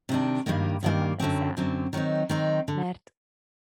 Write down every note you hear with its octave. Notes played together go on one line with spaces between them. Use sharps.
C3 D#3 G3 D4
G2 D#3 G3 A#3
G2 D#3 G3 A#3
F#2 D3 F#3 C4
F#2 D3 F#3 C4
D#3 F#3 C4 D#4
D#3 F#3 C4 D#4
D3